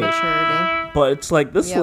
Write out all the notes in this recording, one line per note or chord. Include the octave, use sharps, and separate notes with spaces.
E4